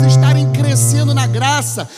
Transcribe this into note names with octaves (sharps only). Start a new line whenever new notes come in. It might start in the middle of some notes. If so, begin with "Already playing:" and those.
Already playing: C3
A#2